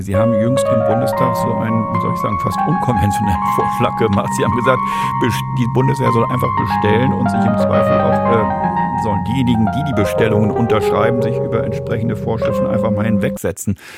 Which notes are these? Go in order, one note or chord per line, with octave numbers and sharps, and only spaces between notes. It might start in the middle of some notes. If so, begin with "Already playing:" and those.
G#2 C#5
G#2
C#5
G#2 D#5
F5
G#2 G5
A#5
F3 C6
G#2
G#2 C#6
F3 C6
C2 C#6
C#6
G3
G#5
G5
C2 G#5
C2 G#5
G#5
G3 A#5
C6
C#6
C2 C6
G#5
C2
G3
C3 A#5
C6
C2 C#6
C6
C2 C#6
A#5
C3 C6
C2
C2
C2 A#5
C2 C6
G2 C#6
C6
G3 A#5
G#5
G2
G3
F5
G3 G5
D#5
G2 C#5
D#5
C#5
G2 D#5
G5
G3 G#5
C6
F2 A#5
G5
F3 G#5
A#5
F2
F2
F2
G5
F2 F5
F2 D#5
C5
C3 A#4
G#4
F2 G4
G4
G3 G#4
G#4
C3 C#5
C3 A#4
F2
D#3
G3
F2
C#5
G3 C5
G3
G3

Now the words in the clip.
Sie haben jüngst im Bundestag so einen, wie soll ich sagen, fast unkonventionellen Vorschlag gemacht. Sie haben gesagt, die Bundeswehr soll einfach bestellen und sich im Zweifel auch, äh, sollen diejenigen, die die Bestellungen unterschreiben, sich über entsprechende Vorschriften einfach mal hinwegsetzen.